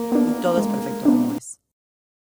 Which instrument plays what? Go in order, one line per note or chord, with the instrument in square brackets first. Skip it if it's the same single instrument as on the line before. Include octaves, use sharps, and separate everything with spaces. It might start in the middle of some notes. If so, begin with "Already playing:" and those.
Already playing: [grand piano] A#3
[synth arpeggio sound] B3 D4
G#3
B3 D4